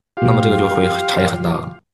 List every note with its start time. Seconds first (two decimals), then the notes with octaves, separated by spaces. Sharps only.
0.17 F4 G4 F5